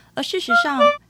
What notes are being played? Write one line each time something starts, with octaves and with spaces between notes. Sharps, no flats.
F5
D5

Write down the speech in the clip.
而事实上，